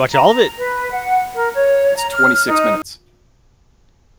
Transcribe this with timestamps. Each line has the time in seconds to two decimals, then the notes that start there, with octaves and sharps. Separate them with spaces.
0.10 A#5
0.26 A#5
0.58 B4
0.92 F#5
1.34 A#4
1.55 C#5
1.96 A#5
2.11 F6
2.47 D#4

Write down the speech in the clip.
watch all of it? It's 26 minutes.